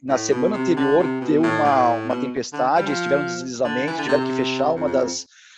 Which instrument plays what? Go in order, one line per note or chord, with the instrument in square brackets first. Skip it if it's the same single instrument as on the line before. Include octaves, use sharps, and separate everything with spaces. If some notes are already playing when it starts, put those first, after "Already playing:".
[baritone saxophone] A2
B2
C3
D3
C3
B2
A2
A2
B2
D3
G3
F3
D3
E3
D3
C3
C3
F2
F2
F2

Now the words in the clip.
na semana anterior deu uma, uma tempestade, eles tiveram um deslizamento, tiveram que fechar uma das,